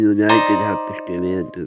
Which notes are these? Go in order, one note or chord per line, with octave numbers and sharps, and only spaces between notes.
D#4 C5 D5 A#5